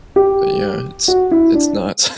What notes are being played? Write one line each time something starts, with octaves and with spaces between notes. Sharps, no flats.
G4
F#4
E4
D4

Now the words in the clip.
but yeah, it's it's nuts.